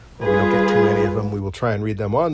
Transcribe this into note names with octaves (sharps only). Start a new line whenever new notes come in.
G3 F4 G#4 B4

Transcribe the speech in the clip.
or we don't get too many of them, we will try and read them on